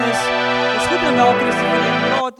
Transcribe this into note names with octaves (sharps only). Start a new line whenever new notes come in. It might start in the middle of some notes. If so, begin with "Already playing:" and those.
Already playing: B2 B3 D5 E5 G5 A5
B4 E5
A2 E3 G3 B3
D5 G5
D5 G5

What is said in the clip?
dis dis goed en wel Christopher, jy praat